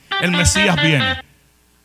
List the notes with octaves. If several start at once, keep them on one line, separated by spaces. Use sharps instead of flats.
G4
D4
D#4
D4
C4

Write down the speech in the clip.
el Mesías viene.